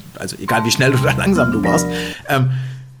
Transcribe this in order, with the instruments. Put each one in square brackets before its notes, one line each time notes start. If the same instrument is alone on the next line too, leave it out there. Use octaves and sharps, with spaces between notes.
[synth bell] A5 C6
[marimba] D#2 G3
[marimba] F3 [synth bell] B3 F6
[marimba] D4
[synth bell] F3 A#4 A#6 [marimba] D5 B5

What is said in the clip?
also egal wie schnell oder langsam du warst. Ähm,